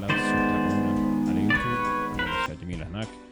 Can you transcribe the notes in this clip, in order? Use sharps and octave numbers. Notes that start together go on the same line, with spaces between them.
D#3 G#3 B3 C5 D5
D5
B4 C#5
B4
A#4 C5